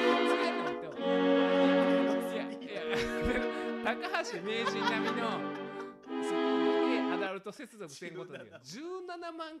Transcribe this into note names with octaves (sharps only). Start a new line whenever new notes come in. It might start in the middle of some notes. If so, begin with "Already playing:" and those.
Already playing: B3 D4 F4 G#4 B4
F#3 A#3 C#4
A#3 D#4 F#4 A#4
D3 G3 B3 D4 G4
C4 E4 G#4